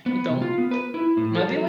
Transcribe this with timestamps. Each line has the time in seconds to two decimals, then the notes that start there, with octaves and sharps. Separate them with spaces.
0.06 B3
0.30 C3
0.42 F4
0.58 B3
0.71 B4
0.94 E4
1.17 A2
1.35 A4
1.48 F#3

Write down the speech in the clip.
então não é bem uma